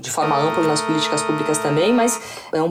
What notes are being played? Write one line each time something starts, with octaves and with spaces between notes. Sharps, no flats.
A3 A#4 D#6